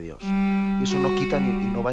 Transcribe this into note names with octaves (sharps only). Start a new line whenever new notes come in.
G3
F#4
G3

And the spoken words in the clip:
Dios. Y eso no quita ni, y no va